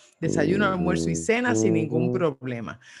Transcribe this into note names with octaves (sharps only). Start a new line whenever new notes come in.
G1
E2
A2
B2